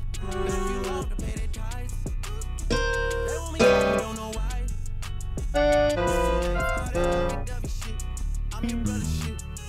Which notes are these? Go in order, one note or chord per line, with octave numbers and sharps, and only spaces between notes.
G3 F#4
A#4 C5
D2 C3 G3 B4 C#5 D#5
D4 D5 F#5
F3 E4 F4 B4
C5 E5 F5
A#2 C#3 F3 G3
A#3
G#2
D#2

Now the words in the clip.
You off to pay their ties. They want me gone, but don't know why. It's too late for all that lovey-dovey shit. I'm your brother shit.